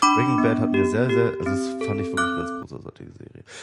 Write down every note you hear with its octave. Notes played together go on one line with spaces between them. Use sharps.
D4 B5 D6
B3
G4
G4
C4
A4
C4 D6 F#6